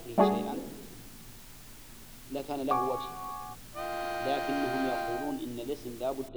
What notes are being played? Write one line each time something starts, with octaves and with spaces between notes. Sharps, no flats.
G3 A3 D4 F#4 G#4
F#5 G#5 C#6 D6
F4 D#5 G5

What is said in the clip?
فيه شيئا لكان له وجه. لكنهم يقولون إن الاسم لا بد